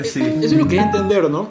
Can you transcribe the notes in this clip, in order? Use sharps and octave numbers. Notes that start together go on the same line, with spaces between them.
D#4
D#3
C#3
F#2
G#5
E6